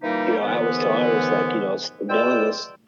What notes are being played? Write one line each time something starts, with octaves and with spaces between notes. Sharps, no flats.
A#2 E3 G3 A#3 D#4 G4
D#2 G#2 D3 E3 B3
E2 B2 F4 D5 G5 E6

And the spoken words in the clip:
you know, I always tell artists like, you know, the mailing list.